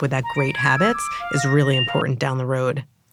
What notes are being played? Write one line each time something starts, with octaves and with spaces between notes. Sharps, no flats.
A#5
D7
G#6
E6
D6
F5
A#6
A#6
F7
F5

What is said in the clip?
with that great habits is really important down the road.